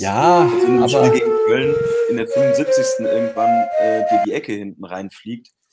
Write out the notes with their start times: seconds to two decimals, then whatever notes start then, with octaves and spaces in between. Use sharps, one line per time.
0.21 F4
0.56 F#4
0.91 A4
1.20 A#4
1.26 A4
1.60 A#4
2.32 C#5
2.67 C5
3.02 C#5
3.37 F5
3.72 D#5
4.08 F5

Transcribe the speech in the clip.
Ja, als wenn du aber Spiel gegen Köln in der 75. irgendwann äh, dir die Ecke hinten reinfliegt.